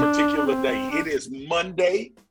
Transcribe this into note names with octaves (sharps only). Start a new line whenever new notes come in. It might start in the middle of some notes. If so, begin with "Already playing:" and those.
Already playing: D4
D4
C4
D4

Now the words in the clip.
particular day. It is Monday.